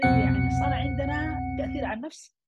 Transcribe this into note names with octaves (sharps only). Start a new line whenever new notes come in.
C2 F2 B2 C4 F#5 C#7